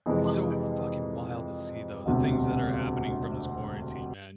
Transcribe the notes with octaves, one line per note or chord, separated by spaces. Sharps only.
F2 C3 E3 G#3
E1 D2 C3